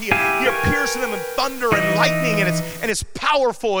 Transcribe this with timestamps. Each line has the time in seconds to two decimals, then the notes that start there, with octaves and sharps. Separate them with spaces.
0.11 E4 G4 F5 G#5
0.46 A#4 B4 G5 G#5 C#6
1.72 E3 D#4 B4 D#5